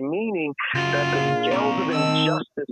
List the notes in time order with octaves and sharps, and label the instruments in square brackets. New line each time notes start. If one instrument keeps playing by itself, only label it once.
[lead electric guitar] C#3 F#4 [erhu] F4
[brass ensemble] A#2 D4 F5 [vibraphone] G#4
[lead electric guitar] C4 D5 [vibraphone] A#5 C#6
[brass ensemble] D#3 [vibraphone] D#5 A5 [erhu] E6